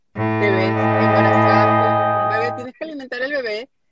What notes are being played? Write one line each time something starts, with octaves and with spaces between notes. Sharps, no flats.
A2
D#5 G5 G#5